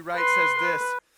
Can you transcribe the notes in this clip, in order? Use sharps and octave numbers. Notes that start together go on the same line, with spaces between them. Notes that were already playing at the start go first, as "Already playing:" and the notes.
B4 C6
B4